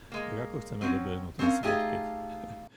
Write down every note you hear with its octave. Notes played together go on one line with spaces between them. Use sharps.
G#3 A#3
F#3 C4 C#4
C4 C#4 A4 A#4 F5
A3 D#4 F4 G4 G#4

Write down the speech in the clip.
Tak ako chceme dobehnúť ten svet, keď